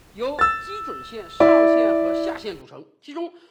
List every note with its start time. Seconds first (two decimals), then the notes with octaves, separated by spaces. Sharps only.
0.39 E6 A6
1.40 E4 D5 E5